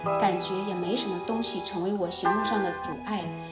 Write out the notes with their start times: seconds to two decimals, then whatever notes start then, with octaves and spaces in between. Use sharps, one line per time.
0.06 G3 E5 D#6 E6
2.25 G4 G5 A5 C6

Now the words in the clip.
感觉也没什么东西成为我行路上的阻碍。